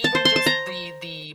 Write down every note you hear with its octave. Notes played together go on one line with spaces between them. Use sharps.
A5
C5
C6
A5
A#5